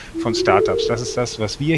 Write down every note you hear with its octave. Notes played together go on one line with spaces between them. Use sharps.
E4
F4
F#4
G4
A4
A#4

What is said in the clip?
von Startups. Das ist das, was wir